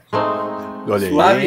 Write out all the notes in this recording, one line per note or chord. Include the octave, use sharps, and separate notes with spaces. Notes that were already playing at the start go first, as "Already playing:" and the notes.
G#3 A3 C4 D#4